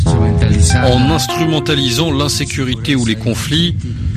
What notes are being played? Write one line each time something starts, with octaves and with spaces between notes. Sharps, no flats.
E2
G5
F4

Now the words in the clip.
en instrumentalisant l'insécurité ou les conflits